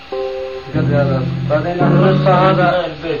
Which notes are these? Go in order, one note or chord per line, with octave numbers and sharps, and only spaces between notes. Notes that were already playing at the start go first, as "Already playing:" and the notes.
G4 C5
E2 C3 E3 F3
D3 F#3 G3 A#3 C#5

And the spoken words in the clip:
بقدر هذا. بعدين نحن ندفع هذا